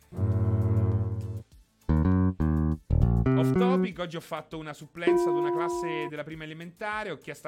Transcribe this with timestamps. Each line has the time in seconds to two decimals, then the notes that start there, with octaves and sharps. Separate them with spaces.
0.14 F#2 A2
1.89 D#2
2.05 F#2
2.40 D#2
2.91 D#1
3.02 A#1
3.26 C3
3.56 F#3
5.07 F4